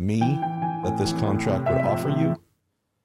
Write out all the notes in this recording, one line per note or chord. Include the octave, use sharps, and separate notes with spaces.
E3 G5
E3 G5
E3 G#5
A2
E3
A2
C3
C3 E5
F3 E5
C3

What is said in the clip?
me that this contract would offer you,